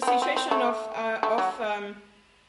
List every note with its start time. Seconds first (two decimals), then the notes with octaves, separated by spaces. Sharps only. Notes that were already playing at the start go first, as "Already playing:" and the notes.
0.02 C4
0.07 B3
0.22 C4
0.36 C4
0.51 A3
1.23 A3
1.38 F#3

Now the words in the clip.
situation of, uh, of, um,